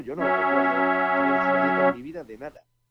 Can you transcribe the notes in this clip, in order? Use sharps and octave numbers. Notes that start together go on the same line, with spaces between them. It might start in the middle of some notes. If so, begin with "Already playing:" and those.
F#3 C#4 C#5 E5